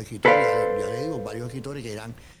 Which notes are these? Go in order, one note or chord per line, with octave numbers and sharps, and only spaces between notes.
A4 B4 C5 D5 F5